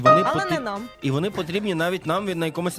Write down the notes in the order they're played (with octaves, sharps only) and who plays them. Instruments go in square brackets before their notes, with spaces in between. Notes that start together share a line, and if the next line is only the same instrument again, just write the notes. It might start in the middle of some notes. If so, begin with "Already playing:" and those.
[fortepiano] D#5 D#6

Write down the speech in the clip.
вони Але не нам. і вони потрібні навіть нам від- на якомусь